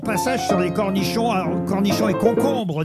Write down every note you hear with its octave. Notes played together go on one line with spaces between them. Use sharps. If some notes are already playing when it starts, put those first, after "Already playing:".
F2 C#3 F3 C4
A5
F5
F#5
F2 C#3 F3 C4 D#5
F2 C#3 F3 C4
F2 C#3 F3 C4
A2 F3 A3 C4 D#4 D#5
C#5
C5
A#4
A2 F3 A3 C4 D#4 A#4